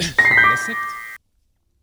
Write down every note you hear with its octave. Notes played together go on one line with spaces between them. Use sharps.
A#6
C7
B6
G6
D6